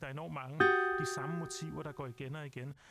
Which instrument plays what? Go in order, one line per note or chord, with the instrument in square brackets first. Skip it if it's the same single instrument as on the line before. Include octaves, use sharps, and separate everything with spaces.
[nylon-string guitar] F#4 G4 [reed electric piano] D#6 G6 A6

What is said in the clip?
Der er enormt mange de samme motiver, der går igen og igen.